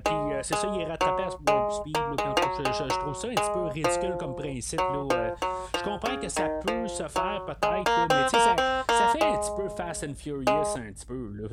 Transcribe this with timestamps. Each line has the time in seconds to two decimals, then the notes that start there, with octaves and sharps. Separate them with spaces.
0.06 G#3
0.53 G#3
1.01 F#3
1.47 G#3
1.95 A#3
2.18 G#3
2.37 F3
2.42 F#3
2.65 G#3
2.90 F#3
3.37 G#3
3.84 F3
4.78 F#3
5.10 F3
5.42 F#3
5.74 F3
6.06 C#3
6.36 D#3
6.68 F3
7.16 F#3
7.63 G#3
7.86 A#3
8.10 C4
8.34 A#3
8.58 C4
8.89 A#3
9.21 G#3
10.47 G#3